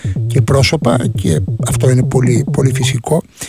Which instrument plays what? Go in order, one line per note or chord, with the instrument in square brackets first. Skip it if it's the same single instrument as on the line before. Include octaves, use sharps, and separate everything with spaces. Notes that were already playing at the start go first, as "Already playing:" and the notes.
[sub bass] F#2
A2
A#2
A2
F#2
F2
A#2
A#2
A2
F#2
F#2
F#2
A2
A#2
A#2
C3
C#3
D#3
C#3
C#3
A#2
C3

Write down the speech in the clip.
και πρόσωπα και αυτό είναι πολύ, πολύ φυσικό.